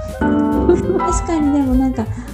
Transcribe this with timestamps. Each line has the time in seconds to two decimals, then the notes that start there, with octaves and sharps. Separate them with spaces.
0.21 A3 B3 D4 F#6
0.56 F3 G3 B3
0.99 G5 B5 E6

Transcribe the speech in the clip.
確かにでもなんか